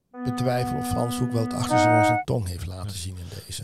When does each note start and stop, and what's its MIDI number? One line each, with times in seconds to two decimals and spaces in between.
0.14 1.91 59
1.70 2.15 63
1.70 2.20 78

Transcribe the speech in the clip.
betwijfel of Frans Hoek wel het achterste van zijn tong heeft laten zien in deze.